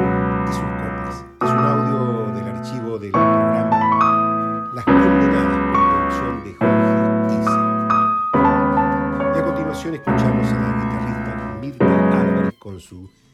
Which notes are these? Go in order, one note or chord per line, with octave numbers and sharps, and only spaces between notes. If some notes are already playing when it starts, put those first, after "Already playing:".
Already playing: C#2 B2 F#3 B3 F#5
B2 A3 D#6
E6
D#6
A2 E3 B3 C#6
A5
B5
C#6
D#6
C#2 C#3 F#3 B3
C#6
A2 F#3 B3
D#6
D#6
D#2 C#3 G#3 B3 B5
A5
B5
A5
C#5
C#2 B2 A3
F#2 C#3 G#3 B3